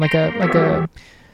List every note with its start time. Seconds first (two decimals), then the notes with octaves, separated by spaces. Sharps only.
0.02 G5 A#5 C6
0.23 A#3
0.42 B3 F4 G4 A4 C#5 E5
0.55 F#3 G3 F#4 G4 A4
0.67 G4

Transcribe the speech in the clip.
like a like a